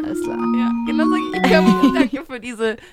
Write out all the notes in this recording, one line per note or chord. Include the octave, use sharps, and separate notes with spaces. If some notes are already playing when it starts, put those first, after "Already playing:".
Already playing: D#4
F4
A#3
A#3 D#6
A#3
A#3
D#4
F#4 C#6
F#4
F#3
F#4
F#4 C6
C4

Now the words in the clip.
Alles klar. Ja, genau sag ich. Ich kann, danke für diese.